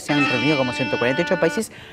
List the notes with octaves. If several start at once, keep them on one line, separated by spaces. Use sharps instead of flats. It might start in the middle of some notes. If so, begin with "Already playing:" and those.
D4
C4
D4